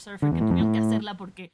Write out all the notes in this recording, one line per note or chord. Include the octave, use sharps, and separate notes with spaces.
D3
E2
A2
F2
A2